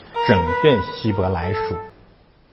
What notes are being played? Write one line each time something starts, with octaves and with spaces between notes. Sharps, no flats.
A#4
B4
A#4
A4